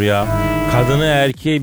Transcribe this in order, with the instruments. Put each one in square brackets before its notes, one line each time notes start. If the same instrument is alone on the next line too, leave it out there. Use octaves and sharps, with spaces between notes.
[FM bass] F#1 [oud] G#2 [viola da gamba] D3 D#3 D#4 [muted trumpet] E4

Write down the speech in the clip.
ya? Kadını erkeği